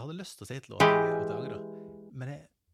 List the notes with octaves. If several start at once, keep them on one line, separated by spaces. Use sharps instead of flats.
E3 G#3 G4 B4